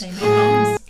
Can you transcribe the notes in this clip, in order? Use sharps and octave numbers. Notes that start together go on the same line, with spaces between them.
A2 F#3 G#4